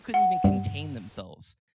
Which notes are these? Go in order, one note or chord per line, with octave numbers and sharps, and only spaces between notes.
F#5
G2